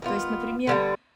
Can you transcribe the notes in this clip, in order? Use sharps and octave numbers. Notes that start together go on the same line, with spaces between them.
D#3 B3 F4
D3 G3 B3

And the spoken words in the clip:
То есть, например,